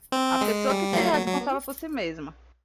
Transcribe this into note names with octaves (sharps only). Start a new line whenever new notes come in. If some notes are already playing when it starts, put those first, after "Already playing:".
C4
G#3
G3
F3
F#3
F#3
F#3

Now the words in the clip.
A pessoa que seja Uhum. responsável por si mesma.